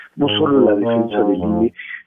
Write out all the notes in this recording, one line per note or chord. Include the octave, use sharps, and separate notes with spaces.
G#2
G#2
A#2
G#2
F2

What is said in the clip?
no solo la defensa del INE